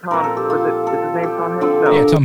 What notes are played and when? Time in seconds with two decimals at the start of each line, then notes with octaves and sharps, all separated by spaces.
0.11 A#2 F3 C4 A#4
0.24 A4
0.37 G4
0.50 F4
0.87 A4
1.23 G4
1.61 D3 F3 C4 A4
1.86 A#4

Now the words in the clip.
Tom? Was it? Is his name Tom Hanks? No, Yeah, Tom